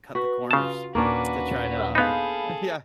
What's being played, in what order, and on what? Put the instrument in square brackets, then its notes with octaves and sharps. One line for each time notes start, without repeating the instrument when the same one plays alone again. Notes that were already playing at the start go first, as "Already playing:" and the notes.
[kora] F#4 [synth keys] B4
[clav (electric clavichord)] C#3 A5 [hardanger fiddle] F4
[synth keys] D#2 A#2 [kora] A#3 C#4 D4 [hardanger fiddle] F#4 B4
[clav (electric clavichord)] B3 D#4 [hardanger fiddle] G#4 A4 [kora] C5 [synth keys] F5 B5